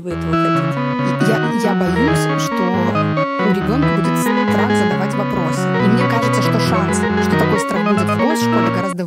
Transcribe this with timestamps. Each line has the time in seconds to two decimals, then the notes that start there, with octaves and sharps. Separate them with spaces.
0.11 E2
0.33 E3 E4
0.55 C#3
0.77 B3
0.99 C#3
1.20 D#3 F#4
1.43 A#3
1.64 F#3
1.86 E2
1.96 A#4
2.08 D#3 G#4
2.29 C#4
2.51 A#3
2.74 G#2
2.95 D#3 D#5
3.17 C#4 C#5
3.39 F#3 B4
3.61 D#2
3.82 E3 B4
4.04 B3
4.26 G#3 A#4
4.37 B4
4.48 G#2 B4
4.59 A#4
4.70 G#3 G#4
4.91 C#3
5.13 B3
5.35 C#3
5.57 F#3
5.74 A#4
5.79 B2 B4
6.01 C#4 B4
6.12 A#4
6.22 B2 B4
6.33 B4
6.45 E3 B4
6.59 B4
6.66 F#2
6.74 C#5
6.88 G#3 B4
7.03 A#4
7.10 F#2
7.17 G#4
7.32 D#3 A#4
7.44 B4
7.53 C#4 A#4
7.76 G#3 B4
7.86 D#5
7.97 G#2 E5
8.09 D#5
8.19 A#3 C#5
8.30 G#4
8.41 A#2
8.52 E4
8.63 C#4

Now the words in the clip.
вы этого хотите? Я, я боюсь, что у ребенка будет страх задавать вопросы. И мне кажется, что шанс, что такой страх будет в госшколе, гораздо